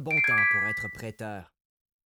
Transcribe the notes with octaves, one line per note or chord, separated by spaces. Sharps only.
D7
C7
G#6
D6
B6